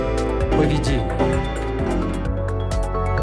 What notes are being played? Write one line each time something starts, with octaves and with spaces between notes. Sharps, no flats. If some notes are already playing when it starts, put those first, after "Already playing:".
Already playing: C3 G3 C4
F3 C4 D#4 G4
F2 C#3 G3 C#4
F3 C4 D#4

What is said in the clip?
поведение.